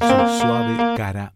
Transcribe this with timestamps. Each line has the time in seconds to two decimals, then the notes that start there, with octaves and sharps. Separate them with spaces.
0.01 A#3
0.09 C4
0.18 A#3
0.40 A#3
0.79 A#3